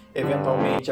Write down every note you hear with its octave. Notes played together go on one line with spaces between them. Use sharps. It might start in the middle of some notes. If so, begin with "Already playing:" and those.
G2 D3
F3 A3 C#4